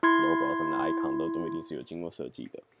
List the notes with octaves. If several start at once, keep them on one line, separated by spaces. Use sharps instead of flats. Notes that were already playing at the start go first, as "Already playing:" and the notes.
E4 C6 G#6